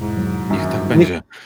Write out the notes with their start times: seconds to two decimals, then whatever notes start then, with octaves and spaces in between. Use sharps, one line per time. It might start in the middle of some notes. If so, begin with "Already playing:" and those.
Already playing: G#2 E4
0.17 F#3
0.50 F#2 D#3
0.84 D#3